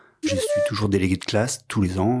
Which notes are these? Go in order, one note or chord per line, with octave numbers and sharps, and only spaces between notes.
D#4
C#5
C5
A4
D5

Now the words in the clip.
Je suis toujours délégué de classe tous les ans.